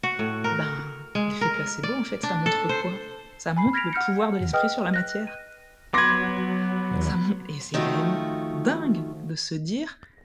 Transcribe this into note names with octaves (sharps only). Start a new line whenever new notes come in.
F#4
A2
A#4
G#3
A#4
D5
D4
A4
C5
G#5 B5 C7
F6 G#6 A#6 B6 D7 F7
F#5 F6 G6 C#7
G#4 B4 D#5 G5 D#6 F6
F#6 A#6
D#7
F#3 B3 B4 C6 D6 G#6 A#6
D#3 F3 A3 F4 F#4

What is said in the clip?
ben, l'effet placebo, en fait, ça montre quoi? Ça montre le pouvoir de mmh. l'esprit sur la matière. Et, c'est quand même dingue de se dire,